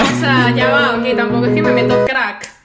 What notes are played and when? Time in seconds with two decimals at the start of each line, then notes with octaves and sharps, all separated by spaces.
0.09 B2
0.27 B2
0.44 A#3
0.61 A#3 B4 D#5
0.78 A#3
0.95 A#3
1.12 G#3
1.30 B2
1.46 G#3
1.64 B2 B4 D#5
1.81 G#3
1.90 B4 D#5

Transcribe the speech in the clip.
o sea, ya va, ok, tampoco es que me meto crack,